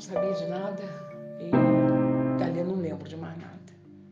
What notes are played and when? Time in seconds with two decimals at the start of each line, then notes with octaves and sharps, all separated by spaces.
0.16 D5
1.52 A1 C3 C4 D#4 C5